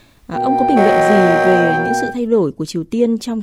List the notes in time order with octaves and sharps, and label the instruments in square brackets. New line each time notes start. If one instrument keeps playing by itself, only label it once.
[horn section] B2 A#3 G5
[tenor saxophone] F#3 [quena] D#5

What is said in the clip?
À, ông có bình luận gì về những sự thay đổi của Triều Tiên trong